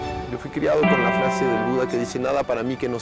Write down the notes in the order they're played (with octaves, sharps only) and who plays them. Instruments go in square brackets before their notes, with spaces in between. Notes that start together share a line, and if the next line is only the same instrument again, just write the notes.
[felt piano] F#3 [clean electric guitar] E4 [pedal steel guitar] G4 C5 [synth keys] E5